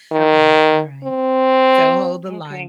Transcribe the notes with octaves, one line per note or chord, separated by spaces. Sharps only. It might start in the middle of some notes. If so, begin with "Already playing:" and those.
D#3
C4